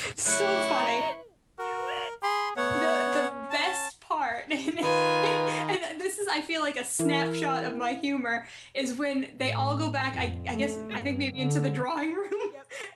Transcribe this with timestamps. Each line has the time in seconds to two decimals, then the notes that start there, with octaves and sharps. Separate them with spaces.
0.25 C#3 F#3 A3 E4 C#6 F#6
0.76 A#5
1.59 F#4 A#4
2.23 G#4 B5 C6
2.57 A3 B3 C#5 F#5
3.08 C#4
3.50 A5
4.83 D#3 F4 B4 G#5 B5
6.99 E3 E4 A#4
9.38 A2
10.10 F2
10.55 A3
10.96 G2
11.34 D3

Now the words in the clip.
so I funny. didn't do it. The the best part, and this is I feel like a snapshot of my humor is when they all go back. I I guess I think maybe into the drawing room, Yep.